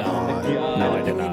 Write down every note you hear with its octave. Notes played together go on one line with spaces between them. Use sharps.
A#2 F#3 C#4 A#4
A#4
A#4
D#3 G#3 B3 B4
A#4
C#3 F3 G#3 B3 A#4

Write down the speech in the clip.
god! No, I did Can we not.